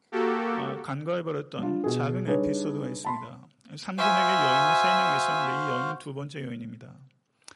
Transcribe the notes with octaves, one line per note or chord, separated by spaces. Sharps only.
A#3 F#4 G4 A4
G3 D4 F4
B2 G#4
G3 D4 D#4 G#4 B4 C#5
A5 B5 C6
F#4 C5 E5 F5 G#5